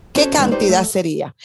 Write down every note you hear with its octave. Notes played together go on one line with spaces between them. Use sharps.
C#4 F#4 A4 C5 D5
A#2 D#3 E3 G#3 B3 D4
D#4 F4 G4 B4 C5 D5
A3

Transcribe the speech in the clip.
¿qué cantidad sería?